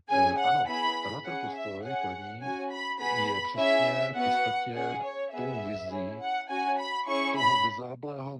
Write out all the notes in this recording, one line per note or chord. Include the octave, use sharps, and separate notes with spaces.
C#4 G#4 G#5
F#5
B3 E4 G#4 B5
C#4 G#4 F#5
E5
C#4 G#4 F#5
C#4 F#4 G#5
B5
B3 G#4 B5
C#4 E4 G#4 E5
B3 F#4 F#5
C#4 G#4 F#5
C#5
B3 G#4 E5
C#4 E4 G#4
F#5
C#4 F#4 G#5
B5
C#4 E4 G#4 C#6
B5